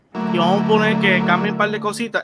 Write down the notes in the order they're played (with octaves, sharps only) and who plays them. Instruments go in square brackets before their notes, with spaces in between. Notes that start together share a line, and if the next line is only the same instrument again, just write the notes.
[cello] D3 A3 [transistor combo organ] F#3 A#3 E4